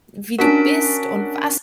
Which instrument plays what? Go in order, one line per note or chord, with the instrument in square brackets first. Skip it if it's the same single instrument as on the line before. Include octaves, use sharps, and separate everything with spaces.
[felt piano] C#4 D4 F#4 [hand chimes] A#4 B6 D7